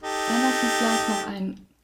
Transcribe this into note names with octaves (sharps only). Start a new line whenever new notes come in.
D#4 G4 A4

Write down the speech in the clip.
Dann lass uns gleich noch ein,